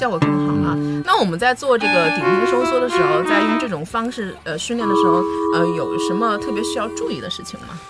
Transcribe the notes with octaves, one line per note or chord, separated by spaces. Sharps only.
D3
D4 G#5
F4 F#4
E4
F4 F#4
D#4 E4
E4 G#4 B5 C#6 D6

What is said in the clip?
效果更好啊。那我们在做这个顶峰收缩的时候，在用这种方式呃训练的时候，呃，有什么特别需要注意的事情吗？